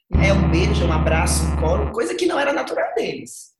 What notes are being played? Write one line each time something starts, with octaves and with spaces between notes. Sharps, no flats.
D2 C3 E3